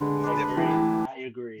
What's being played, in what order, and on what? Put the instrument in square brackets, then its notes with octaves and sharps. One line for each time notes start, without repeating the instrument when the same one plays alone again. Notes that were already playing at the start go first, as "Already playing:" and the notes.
Already playing: [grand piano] D3 [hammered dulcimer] G#3 B4
[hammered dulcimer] D4 G#4 B4
[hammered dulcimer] A2 [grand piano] E3